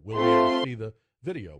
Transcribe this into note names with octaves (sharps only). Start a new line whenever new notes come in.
A3 C4 F4 C6